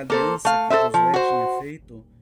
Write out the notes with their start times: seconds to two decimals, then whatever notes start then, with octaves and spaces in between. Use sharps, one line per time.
0.10 A#3 A4 C5
0.45 A3 F5
0.70 A4 B4 C5 E5
0.94 F3
1.14 F#4 C5